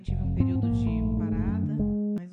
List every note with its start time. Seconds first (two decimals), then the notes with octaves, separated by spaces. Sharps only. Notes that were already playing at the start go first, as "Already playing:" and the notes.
0.08 F1
0.24 F2
0.40 G#2 C4
0.55 G#2
0.63 A#3
0.70 A#1
0.86 A#1 A3
1.02 G#2
1.17 G#2
1.33 F#1
1.48 F#2
1.63 D3
1.79 F#1 G#3